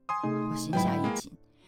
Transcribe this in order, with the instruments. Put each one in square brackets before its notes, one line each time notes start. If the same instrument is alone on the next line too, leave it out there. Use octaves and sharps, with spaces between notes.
[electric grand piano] G#5 C6 D#6
[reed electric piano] C3 A3 D#4 [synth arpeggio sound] G#4
[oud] G#2 B3 E4 [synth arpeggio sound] F#3 [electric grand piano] G5 B5
[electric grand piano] G#3 A#3